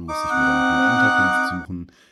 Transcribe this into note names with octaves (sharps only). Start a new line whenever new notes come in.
D#4 D6
C4 F#5